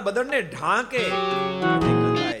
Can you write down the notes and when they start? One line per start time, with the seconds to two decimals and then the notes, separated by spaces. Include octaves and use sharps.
0.98 F#3
1.11 G4
1.31 C#3
1.62 E3 F#4
1.81 A#2 E3 F#3 C4 D#4 G#4
2.16 D4 E4 F4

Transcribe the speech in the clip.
બદનને ઢાંકે, પોતે કંતાએ